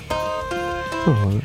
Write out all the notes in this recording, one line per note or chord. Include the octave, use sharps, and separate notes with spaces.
D#4 C5
F4
E4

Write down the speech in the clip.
estar? No,